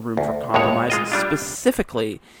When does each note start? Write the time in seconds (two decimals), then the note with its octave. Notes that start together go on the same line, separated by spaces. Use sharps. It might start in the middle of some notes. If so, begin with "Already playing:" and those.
0.17 D2
0.54 D#2 A2 G#3 C#5
0.90 G#3 F4 D#5
1.12 G3 D4 F4